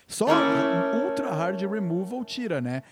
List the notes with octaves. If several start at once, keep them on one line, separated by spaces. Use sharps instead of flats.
A3 A#3 C#4 E4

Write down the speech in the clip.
só ultra hard removal tira, né?